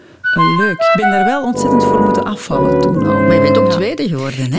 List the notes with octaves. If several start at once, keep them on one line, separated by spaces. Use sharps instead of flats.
F#6
C6
G6
E5
F#5
G1 F#2 D3 G#3 A#3 B4
D2 F#3 C#4 B4
G#2 C#4 E4 C5